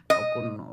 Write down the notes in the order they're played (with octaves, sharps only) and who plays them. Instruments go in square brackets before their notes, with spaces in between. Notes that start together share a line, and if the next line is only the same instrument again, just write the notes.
[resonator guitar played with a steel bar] D#5